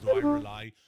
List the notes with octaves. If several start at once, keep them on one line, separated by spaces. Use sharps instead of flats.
C5
G4
D4